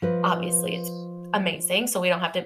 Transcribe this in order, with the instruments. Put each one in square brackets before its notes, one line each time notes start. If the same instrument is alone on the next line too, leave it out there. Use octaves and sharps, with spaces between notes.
[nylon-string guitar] F3 B4 D#5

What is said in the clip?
obviously, it's amazing. So we don't have to.